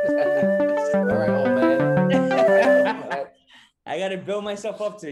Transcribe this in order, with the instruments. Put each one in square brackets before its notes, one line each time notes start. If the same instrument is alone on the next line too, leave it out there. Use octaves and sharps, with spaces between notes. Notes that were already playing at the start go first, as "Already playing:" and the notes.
Already playing: [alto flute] D5
[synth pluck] D4
F#4
G3
D4
A4
G3
[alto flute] B4
[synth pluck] A2 [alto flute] C5
[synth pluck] G3
B3
E4
D3
F#3
C4
G4
[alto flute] E5
[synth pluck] G3 [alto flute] D5
[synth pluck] C4 [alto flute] D5